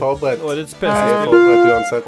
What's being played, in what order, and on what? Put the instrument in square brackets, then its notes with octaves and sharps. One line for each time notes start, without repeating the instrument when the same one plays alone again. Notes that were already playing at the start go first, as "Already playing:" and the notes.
[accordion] G#3
[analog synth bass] F4 [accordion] F5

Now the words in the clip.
forberedt. Årets PC-spill. forberedt uansett.